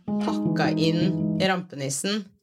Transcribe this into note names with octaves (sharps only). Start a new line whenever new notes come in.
G#3
D#4
E3
D#4
G#3
E3
G#3